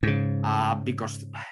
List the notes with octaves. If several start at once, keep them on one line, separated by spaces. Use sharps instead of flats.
G#2 C#3